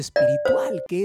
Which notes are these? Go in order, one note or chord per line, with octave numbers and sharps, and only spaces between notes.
D5
C5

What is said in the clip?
espiritual que